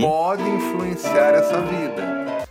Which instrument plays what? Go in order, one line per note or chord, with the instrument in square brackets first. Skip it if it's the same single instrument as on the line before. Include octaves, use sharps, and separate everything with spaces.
[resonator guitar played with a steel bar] B3 E4 G4 A4 A#4
G3 A3 D4 E4 D5 E5
D#3 G#3 F4
A#4 D5 G#5 A5
C#4 C#5 E5
B4 C5 D#5 A5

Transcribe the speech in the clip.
pode influenciar essa vida.